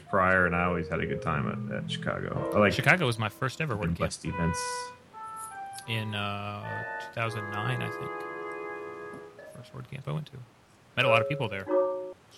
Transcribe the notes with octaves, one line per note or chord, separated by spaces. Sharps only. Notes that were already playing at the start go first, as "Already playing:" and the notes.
F5
A#4
D#3
A#4
G#4
C5
B2
G#3
A#2
E3
A4
E4 A4 A#4 C5 D5 D#5
B4
A4
G5
G3
F#2 A#2 D#5 F#5 A5
D3 E3 F4 G#4
D#5
G#4 C#5 E6
D#4 F#4 C#5 A#5 D6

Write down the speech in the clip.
prior, and I always had a good time at, at Chicago. I like Chicago was my first ever WordCamp West events. in uh, 2009, I think. First WordCamp I went to. Met a lot of people there. It was